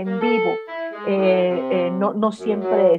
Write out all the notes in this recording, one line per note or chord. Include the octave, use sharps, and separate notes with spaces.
A#3
A4
E4
G#3
A2
C3
F#2
F#3